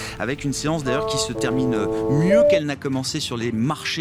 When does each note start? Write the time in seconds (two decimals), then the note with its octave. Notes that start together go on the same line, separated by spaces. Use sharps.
0.86 A3
1.35 A2
2.30 D4